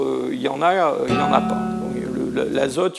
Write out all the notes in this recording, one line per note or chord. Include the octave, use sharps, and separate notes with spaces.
D2 F#3 G4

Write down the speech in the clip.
euh, il n'y en, en a pas. L'azote,